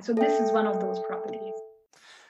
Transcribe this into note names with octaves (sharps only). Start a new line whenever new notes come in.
A4 E5 G5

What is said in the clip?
So this is one of those properties